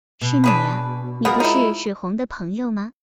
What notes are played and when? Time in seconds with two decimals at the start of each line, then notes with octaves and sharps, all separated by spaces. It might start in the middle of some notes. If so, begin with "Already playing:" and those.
0.21 B2
0.44 D4 G#4 B4
1.25 B2 G#3 B3 F4 A#4
1.40 D#4 E4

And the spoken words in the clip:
是你呀？你不是史红的朋友吗？